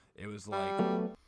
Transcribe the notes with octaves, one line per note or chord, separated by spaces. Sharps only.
G3
F#3 A3 B3